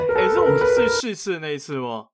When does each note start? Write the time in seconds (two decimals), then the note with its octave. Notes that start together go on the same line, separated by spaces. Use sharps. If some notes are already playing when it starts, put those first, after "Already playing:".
Already playing: B4
0.09 A#4
0.16 A4
0.37 B4
0.46 A#4
0.61 B4
0.77 A#4